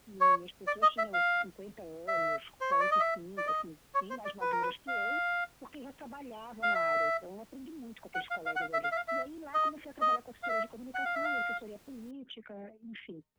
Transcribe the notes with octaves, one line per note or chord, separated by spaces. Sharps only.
C#5
D5
D#5
E5
F5
E5
C5
C#5
D5
D#5
E5
D5
D#5
C#5
C5
D5
B4
A#4
B4
F5
F5
E5
F#5
F5
F5
F#5
F5
E5
F5
E5
F5
E5
D#5
D#5
F5
E5
F#5
F5
E5
F5